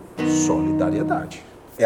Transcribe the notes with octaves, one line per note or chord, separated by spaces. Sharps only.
F#2 D#3 B3 D#4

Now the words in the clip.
Solidariedade. É